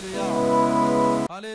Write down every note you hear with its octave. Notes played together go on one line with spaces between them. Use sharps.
C#3 G#3 B3 E4 B4